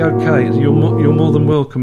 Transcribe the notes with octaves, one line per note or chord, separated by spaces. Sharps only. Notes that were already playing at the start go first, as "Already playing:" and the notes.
Already playing: A2 E4 F#4
A#3
F#3
A2
A2
A#3
F#3
A2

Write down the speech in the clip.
okay. You're more, you're more than welcome,